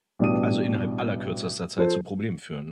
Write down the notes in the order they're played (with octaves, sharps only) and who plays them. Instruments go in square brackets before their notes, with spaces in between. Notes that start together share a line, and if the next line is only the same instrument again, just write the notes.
[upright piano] A1 B2 G3 D4 D#6 D#7
F3 A4 C5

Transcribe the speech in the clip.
also innerhalb aller kürzester Zeit zu Problemen führen.